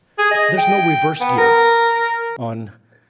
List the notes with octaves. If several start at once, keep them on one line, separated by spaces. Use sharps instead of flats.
G#4
D#5
G5
B3
A#4